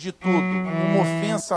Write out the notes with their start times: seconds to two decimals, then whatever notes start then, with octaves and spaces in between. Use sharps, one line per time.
0.23 F#3
0.67 E3